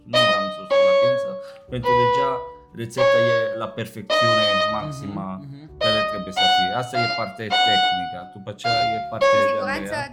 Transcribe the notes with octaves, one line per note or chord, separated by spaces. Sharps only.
D#5
C#5
B4
C#5
D#5
D#5
F#5
F5
F#5
F5
C#5